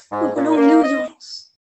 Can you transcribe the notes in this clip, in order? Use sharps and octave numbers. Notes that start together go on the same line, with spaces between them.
G#2
A#2
A#3
D#5